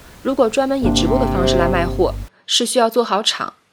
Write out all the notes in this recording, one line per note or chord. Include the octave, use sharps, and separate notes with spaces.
G1 C3 A#3 D4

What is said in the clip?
如果专门以直播的方式来卖货，是需要做好场、